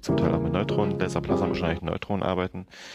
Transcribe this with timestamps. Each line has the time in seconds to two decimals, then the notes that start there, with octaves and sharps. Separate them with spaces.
0.08 C#3 E3 G3 A#3
0.69 C#3 F3 G#3
1.29 G3 C4 F4 G#4